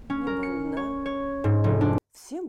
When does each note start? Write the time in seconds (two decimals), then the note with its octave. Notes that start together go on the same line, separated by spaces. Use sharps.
0.10 C#4
0.27 A#4
0.43 C#7
0.77 C#5
1.06 C#5
1.44 G#2
1.64 F1
1.81 D4